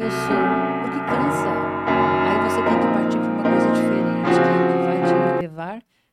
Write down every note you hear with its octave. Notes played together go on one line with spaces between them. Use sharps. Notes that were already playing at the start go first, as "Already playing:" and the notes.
Already playing: C2 C3 F#3 A3
C2 C3 F#3 A3 C#4
F#1 F#2 D#3
F#1 F#2 D#3
A#2 F3 C4 D#4 A#4
A#2 F3 C4 D#4 A#4
C#3 F3 C4 F#4
C#3 F3 C4 F#4